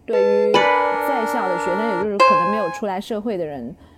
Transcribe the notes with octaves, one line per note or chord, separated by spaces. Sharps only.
B4 A5
D4 A#4 B4 D5 G#5 C#7
C5 G#5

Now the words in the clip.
对于在校的学生，也就是可能没有出来社会的人，